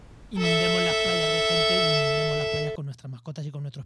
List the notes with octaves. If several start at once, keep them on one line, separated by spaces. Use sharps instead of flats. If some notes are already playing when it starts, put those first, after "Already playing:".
A4 E5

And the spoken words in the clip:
inundemos las playas de gente y inundemos las playas con nuestras mascotas y con nuestros